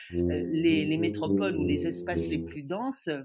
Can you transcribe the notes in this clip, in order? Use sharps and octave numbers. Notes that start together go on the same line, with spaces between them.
F2
G2
G#2
G2
F2
E2